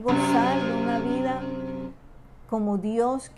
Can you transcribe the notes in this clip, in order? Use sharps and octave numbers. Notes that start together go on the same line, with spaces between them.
F#2 C3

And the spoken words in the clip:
gozar de una vida como Dios